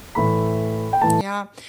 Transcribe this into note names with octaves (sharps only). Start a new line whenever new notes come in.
A2 E3 A3 B5
G5
A2 E3 A3 A5